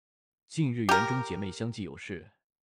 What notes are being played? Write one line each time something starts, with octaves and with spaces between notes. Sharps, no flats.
G4 A#4